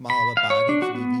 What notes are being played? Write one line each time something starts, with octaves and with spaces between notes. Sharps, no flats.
B5
F5
C#5
D4
F#4
B3